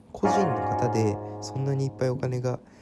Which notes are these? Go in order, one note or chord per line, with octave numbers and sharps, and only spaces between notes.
G#2 C#4 F4 F#4 D5 A#5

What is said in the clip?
個人の方でそんなにいっぱいお金が